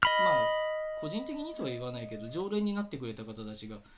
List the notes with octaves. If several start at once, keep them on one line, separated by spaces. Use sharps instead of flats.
D#5 B5 F6